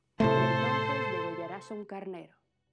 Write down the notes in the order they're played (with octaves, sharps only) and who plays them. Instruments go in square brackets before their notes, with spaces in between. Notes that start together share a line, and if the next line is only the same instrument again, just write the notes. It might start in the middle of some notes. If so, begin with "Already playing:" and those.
[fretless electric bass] A2 C3 A3 [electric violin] A4 C5